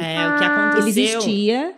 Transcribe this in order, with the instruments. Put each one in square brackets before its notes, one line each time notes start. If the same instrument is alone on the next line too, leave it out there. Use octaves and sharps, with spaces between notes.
[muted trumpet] D4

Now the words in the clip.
É, o que aconteceu... Ele existia.